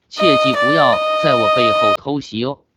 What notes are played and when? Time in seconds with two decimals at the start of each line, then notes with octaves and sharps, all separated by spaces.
0.19 D#5
0.56 D5
0.93 D#5